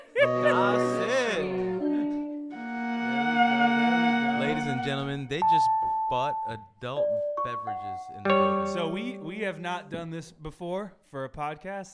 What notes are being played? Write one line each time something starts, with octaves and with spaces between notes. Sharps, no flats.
B2 C#5 D#5
F#3
D4
A#3 F#5
A5
D5
C#6
F#5
G3 C#5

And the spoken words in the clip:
That's it. There we go. There we go. Ladies and gentlemen, they just bought adult beverages in the building. So we we have not done this before for a podcast.